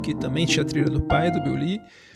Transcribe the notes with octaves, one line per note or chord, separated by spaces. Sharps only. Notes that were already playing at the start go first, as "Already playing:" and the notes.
Already playing: F1 D#2
C3
D#3
D#3
G1 F5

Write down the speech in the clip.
que também tinha a trilha do pai, do Bill Lee.